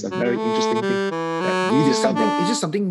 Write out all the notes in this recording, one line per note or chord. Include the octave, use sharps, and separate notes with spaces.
F#3
G3
A3
A3
G3
E3
F#3
A3
D4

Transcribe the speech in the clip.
is a very interesting thing that we is this something is this something